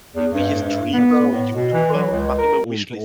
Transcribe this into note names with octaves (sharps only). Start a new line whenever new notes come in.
E2
G2
G2
B3
A2
B2
E3
F#3
C#2
A#4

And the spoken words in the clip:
irgendwelche Ja, ja, Streamer und. YouTuber und machen immer Und, Wishlists.